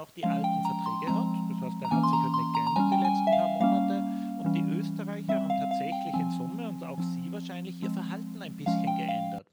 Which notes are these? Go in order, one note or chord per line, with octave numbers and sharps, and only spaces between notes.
F3 G#3 C#4 F5
G5
A#5
C6
F3 G#3 C4 A#5
A#5
E3 A#3 C#4 G#5
C6
A#5
C6
A#5
A#5
G3 C#4 G#5
G5
G#5
E5
F5
G3 A#3 C#4 F5
E3 G3 C#4
G3 C4 E5
F5
F5
G5
F3 C4 G#5
F3 C4
F3 G#3 C4
F3 G#3 C#4 F5
G5
F5